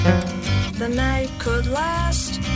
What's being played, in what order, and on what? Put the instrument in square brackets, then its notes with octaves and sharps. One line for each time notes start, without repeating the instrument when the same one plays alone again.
[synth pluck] F3 F#3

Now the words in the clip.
the night could last